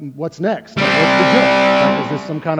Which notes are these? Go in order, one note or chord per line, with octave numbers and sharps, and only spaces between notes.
G3 C4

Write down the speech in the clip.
what's next? Like what's the joke? Like is this some kind